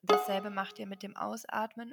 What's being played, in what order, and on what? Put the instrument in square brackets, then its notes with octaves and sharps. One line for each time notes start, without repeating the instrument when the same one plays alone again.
[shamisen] G#4 F#5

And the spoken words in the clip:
Dasselbe macht ihr mit dem Ausatmen.